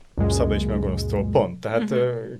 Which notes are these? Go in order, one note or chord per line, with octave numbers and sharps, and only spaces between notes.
C#2 F#2 A#2 G#3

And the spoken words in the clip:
szabad is mi a gonosztól. Pont. Tehát uh-huh.